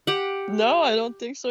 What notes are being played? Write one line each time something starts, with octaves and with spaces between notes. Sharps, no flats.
G4 F#5